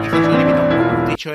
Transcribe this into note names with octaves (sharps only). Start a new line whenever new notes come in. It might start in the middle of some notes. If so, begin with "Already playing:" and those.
Already playing: A1
E3 E4
D4
E3 C4
D4
E2
E1 E4
F4
E2 E4